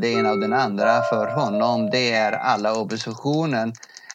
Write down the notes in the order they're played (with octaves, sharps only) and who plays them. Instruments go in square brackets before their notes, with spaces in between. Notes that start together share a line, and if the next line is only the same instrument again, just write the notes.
[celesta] G4 E6 C#7
D5 E5 F5 C6 F6
D#5
G5 C7